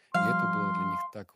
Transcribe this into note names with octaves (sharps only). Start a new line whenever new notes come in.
F3 G3 F5 C6